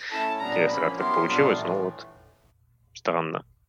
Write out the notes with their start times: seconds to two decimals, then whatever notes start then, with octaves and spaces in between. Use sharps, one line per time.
0.11 A3 C#4 E4 A4 A5
0.40 A#2 G3 B3 D4 A#5
0.68 F3 A#3 C#4 B5
0.97 F#3 B3 E4 G4 A#4 C6
1.26 A#2 G3 B3 D4 F4
1.55 A2 E3 A3